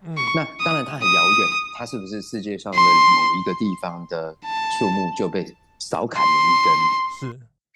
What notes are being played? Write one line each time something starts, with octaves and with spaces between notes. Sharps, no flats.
C#6
D#6
D#6
C6
A5
C6